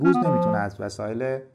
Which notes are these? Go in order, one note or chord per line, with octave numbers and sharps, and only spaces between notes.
C#4
B3
F3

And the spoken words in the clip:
روز نمی‌تونه از وسایل